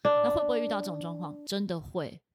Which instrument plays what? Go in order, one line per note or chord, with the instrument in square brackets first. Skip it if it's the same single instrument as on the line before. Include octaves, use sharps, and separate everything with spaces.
[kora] D4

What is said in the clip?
嗯、那会不会遇到这种状况？真的会。